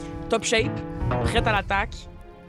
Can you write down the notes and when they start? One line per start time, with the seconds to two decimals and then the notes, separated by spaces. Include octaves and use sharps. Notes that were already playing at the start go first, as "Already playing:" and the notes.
Already playing: D3 E3
0.58 A#2
0.64 A2 D3 E3
1.00 A#2 F#3
1.11 B2 F3
1.21 A#2
1.23 E3
1.35 B2 D#3 F3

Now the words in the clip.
top shape, prête à l'attaque.